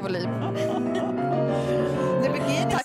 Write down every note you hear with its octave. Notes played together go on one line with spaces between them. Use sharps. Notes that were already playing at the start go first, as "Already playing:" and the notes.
Already playing: A#2 C#3
A#3
A#1
G3
A2 D#5
B3
B1 E5
F#3
C#3 F5
A#3 D#5
D#2 D5
F#3 D5
D3 C#5
F#2 C5
F#2 C5
F3 D5
C#3 E5
A#3 F5